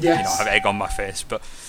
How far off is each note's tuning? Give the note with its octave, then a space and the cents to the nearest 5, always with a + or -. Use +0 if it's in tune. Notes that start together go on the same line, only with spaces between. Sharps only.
G5 -30